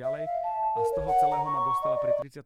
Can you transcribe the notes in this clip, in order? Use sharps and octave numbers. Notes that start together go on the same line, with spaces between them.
E5
F5
A5
A#4
C#5
F#5
A#5
C#6
D#5
D5